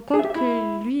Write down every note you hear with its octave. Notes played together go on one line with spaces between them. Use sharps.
G#4
E5
G4
E5
E4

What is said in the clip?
compte que lui